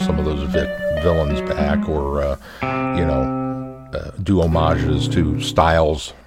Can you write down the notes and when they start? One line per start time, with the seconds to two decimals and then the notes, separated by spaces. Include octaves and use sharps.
0.01 F#3
0.54 D5
0.97 D#5
1.30 F#3
1.60 G#3
2.63 C3
4.52 A#2 D3 C4 F#4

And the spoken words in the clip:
some of those vi- villains back or, uh, you know, uh, do homages to styles